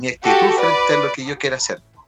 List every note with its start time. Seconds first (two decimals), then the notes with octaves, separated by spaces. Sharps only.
0.23 F#4 G4 A4
0.59 B4 D5